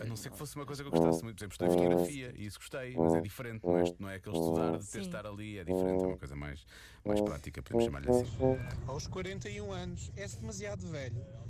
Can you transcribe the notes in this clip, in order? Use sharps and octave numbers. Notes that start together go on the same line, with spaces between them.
E2
F2
E2
F2
E2
F#2
G#2
A#2
B2
C3